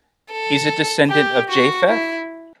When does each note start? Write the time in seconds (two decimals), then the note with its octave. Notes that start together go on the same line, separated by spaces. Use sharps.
0.32 A4
1.10 G4
1.49 F#4
1.88 E4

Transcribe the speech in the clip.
he's a descendant of Japheth.